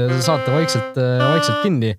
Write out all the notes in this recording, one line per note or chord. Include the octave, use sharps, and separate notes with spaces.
F3
C4
D4